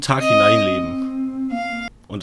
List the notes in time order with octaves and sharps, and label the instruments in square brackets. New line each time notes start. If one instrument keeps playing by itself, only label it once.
[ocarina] C4 [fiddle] D#5
[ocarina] A#3 [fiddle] F5